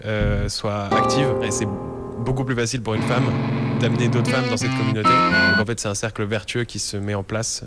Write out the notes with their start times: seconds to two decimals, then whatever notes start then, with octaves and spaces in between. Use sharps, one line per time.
0.20 E1
0.91 D#1 C3 G#3 G4
2.97 A#2 C#3 A3
4.27 B3
4.62 C3
5.05 F3 C4 D#4 E6
5.31 F#2 G#3 E5 F#6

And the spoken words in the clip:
euh, soient actives. Et c'est beaucoup plus facile pour une femme d'amener d'autres femmes dans cette communauté. Donc en fait, c'est un cercle vertueux qui se met en place.